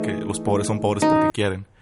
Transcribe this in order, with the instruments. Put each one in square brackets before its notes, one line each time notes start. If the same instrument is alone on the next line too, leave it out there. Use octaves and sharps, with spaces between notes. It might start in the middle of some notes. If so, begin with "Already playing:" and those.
Already playing: [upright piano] E3 A3 D#4 G#4 D#5
E3 A3 D#4 G#4 D#5
[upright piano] D#3 F#3 C#4 [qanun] D#4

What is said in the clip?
que los pobres son pobres porque quieren.